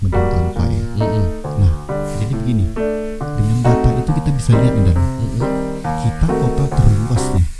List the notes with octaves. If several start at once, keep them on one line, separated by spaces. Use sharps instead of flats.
G3 A#3 F#4
A#2
A3 D#4
D2
D3 G3
A2
A3 D4
D3
A3 C4 D#4 F#4
D#2
D#3 G3 C4 D#4
C3
D#3 G3 C4
D#2
D#3 A3 C4 F#4
D2
C3 G3 D4 F#4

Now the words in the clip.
Medang Kampai Mm-mm. Jadi begini dengan data itu kita bisa lihat nih dan Mm-mm. kita kota terluas nih